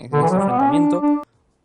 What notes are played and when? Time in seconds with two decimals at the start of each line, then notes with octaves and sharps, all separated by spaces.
0.13 D3
0.22 E3
0.30 F#3
0.38 G3
0.49 B3
0.59 C#4
0.70 D4
1.02 D4